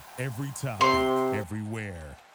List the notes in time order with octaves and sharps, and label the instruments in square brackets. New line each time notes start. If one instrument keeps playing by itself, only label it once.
[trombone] C3 [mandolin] C6